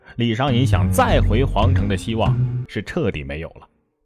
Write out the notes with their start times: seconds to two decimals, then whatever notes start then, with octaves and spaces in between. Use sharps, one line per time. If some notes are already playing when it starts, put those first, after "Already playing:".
0.48 G#2
0.72 F#2
1.09 F#1 D#3
1.62 F#2
1.78 C4
2.26 B2 F4